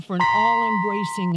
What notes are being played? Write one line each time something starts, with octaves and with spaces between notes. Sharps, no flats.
A#5 C6 B6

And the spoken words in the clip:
for an all embracing